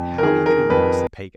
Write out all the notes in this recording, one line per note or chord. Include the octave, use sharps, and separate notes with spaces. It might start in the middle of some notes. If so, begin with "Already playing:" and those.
Already playing: F2
A#4
D#3 G#4
A#4
F2 B4